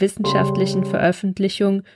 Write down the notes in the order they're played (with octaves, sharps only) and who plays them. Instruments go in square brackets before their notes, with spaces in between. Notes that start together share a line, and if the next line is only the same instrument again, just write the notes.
[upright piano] C#3 G3 C#4 C6